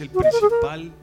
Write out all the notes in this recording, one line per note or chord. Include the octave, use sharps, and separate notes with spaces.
F#4
D#5
A#4
G#4
A#4